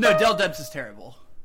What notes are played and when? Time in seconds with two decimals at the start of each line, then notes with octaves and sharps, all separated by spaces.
0.05 D#5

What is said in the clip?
No, Dell Demps is terrible.